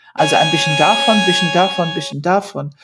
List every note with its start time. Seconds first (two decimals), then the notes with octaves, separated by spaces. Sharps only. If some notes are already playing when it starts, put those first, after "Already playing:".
0.19 C#5 G#5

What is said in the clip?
Also ein bisschen davon, bisschen davon, bisschen davon.